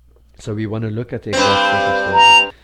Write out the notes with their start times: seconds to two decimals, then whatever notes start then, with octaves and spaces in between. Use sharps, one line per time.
1.33 G2 C4
2.13 A#5